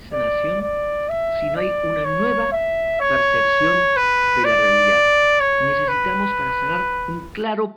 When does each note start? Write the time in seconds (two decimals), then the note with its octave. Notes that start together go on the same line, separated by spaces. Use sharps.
0.13 D5
0.61 D5
1.09 E5
1.57 D5
2.05 C#5
2.52 E5
3.00 C#5
3.97 B4
4.44 D5
5.40 C#5
5.88 B4